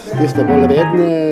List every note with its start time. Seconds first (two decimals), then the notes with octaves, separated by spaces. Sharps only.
0.13 C3 F4 G5
0.35 A#2 D4 G5
0.48 F2 F#3 A3 B3 F#5
0.76 D#3 G#4 D#5 G#5 A#5
0.93 D#4 F#4 G#4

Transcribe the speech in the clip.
tiste bolj redne